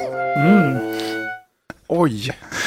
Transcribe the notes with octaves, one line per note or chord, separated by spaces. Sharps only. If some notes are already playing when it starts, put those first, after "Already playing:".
Already playing: C3
F5
A#2
A2
A2 F#5